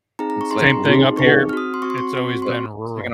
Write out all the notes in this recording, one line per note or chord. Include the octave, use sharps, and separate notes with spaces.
C4 D#4 G#4 A#5
A#5
C#6
C4 D#4 G#4 C6
A#5
C6
C4 D#4 G#4
C4 D#4 G#4 C#6
C4 F#4 D#6 F6
C6
C4 F#4 C#6
C6
C#6
C4 F#4
C6
C4 F#4 C#6